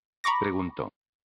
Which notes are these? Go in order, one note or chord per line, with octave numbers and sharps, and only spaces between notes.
A#5 B5 C#6 D6 A#6